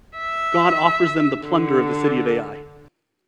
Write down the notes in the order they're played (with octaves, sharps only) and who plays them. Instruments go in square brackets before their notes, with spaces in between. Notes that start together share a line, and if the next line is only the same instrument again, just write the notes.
[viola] E5
D3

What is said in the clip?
God offers them the plunder of the city of Ai.